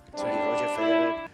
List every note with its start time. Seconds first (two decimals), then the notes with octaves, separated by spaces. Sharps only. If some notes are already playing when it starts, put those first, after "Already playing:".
0.13 E2 C3 G3 D4
0.77 E4